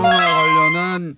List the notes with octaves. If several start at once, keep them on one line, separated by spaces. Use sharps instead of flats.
F5
G#6
E5
C6